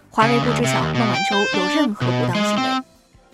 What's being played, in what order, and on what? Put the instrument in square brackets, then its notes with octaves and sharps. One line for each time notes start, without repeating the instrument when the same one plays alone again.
[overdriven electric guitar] C#3
D2
C3
D#2
B2
G5
C5
D4
B2
G#3
C4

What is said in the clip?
华为不知晓孟晚舟有任何不当行为。